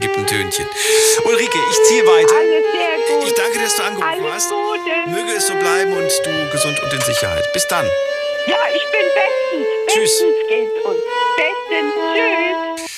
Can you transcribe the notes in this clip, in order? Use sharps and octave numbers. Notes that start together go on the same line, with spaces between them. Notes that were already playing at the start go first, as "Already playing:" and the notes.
Already playing: G4
G#4
G#4
A4
A#4
B4
A4
G#4
A#4
A#4
G#4
F4
F4
G4
C#5
D5
D#5
D5
C#5
D5
D5
D5
C#5
C5
A4
A4
A4
A4
A#4
B4
G#4
E4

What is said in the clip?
gibt ein Tönchen. Ulrike, ich ziehe weiter. Alles sehr gut. Ich danke dir, dass du angerufen Alles hast. Gute. Möge es so bleiben und du gesund und in Sicherheit. Bis dann. Ja, ich bin bestens. Tschüss. Bestens geht uns. Bestens. Tschüss.